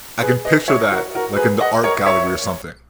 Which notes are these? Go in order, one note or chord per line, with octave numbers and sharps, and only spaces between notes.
G#4 B4
B4 D#5
C#5 E5
F#4 A#4
F#4 A#4
G#4 B4
D#5 F#5
A#4 C#5
C#5 E5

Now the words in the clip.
I can picture that like in the art gallery or something.